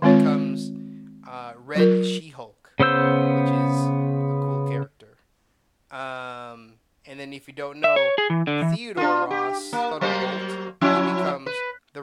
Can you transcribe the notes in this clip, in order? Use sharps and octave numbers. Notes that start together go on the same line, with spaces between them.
D#3 G#3 C4 F4 C#5
F#3 F4 A#4
C#3 B3 C5 E6 G6
E5
C#5
G#4
E3
D3
E3
D4 F4
G4
A#3
F#3 A#3 C5
F3 C#4 E4
B4